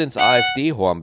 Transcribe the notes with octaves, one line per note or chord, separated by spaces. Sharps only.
F#5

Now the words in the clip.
ins AfD-Horn